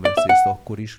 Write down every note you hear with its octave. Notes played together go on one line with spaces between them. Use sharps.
D5
E5
F#5